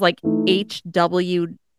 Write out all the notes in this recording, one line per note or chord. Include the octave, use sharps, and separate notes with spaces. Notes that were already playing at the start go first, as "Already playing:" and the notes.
E3 A3 D#4